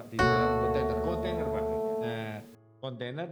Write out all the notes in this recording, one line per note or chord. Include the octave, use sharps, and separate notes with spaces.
D2 B2 A3 A#3 F#4 A4 C#5